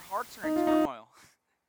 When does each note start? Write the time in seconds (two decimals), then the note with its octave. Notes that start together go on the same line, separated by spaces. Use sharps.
0.44 D#4
0.56 F4
0.67 D#4